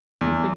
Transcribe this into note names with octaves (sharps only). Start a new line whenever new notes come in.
E2